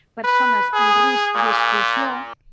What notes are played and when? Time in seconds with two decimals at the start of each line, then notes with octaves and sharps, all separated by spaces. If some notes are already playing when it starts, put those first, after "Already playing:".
0.24 B4
0.73 G#4
1.35 A#2